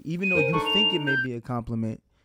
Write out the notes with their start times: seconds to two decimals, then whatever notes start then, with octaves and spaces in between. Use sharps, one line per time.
0.23 D#7
0.35 A#4 C5 G#5
0.53 D4 D#4 A4 C#6
0.66 F7
1.07 G6